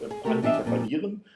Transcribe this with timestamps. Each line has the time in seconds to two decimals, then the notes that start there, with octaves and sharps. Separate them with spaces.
0.11 G#4
0.25 A3 F#4 G4 A#4
0.43 E3 D4 G4 D#5 E5
0.65 F2 A#2 G3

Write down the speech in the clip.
ähm, Anbieter verlieren.